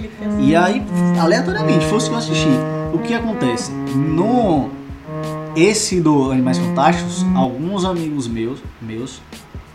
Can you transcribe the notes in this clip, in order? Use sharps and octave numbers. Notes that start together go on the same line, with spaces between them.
G#3
F3
D#3
D#3
A#3
B3
C#3
D#3
F3
F#3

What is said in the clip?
E aí, aleatoriamente, foi o que eu assisti. O que acontece? No esse do Animais Fantásticos, alguns amigos meus, meus